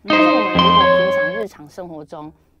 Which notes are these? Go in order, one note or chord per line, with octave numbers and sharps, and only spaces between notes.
D#4 C5
F2 C6
C#5